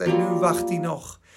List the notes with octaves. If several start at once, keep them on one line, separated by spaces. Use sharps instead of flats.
F#3 G3 A#3 F4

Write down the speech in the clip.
En nu wacht hij nog.